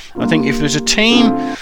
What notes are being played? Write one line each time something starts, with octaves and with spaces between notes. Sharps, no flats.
G3 A#3 D4 F4
D3 A3 C4 F4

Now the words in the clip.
I think if there's a team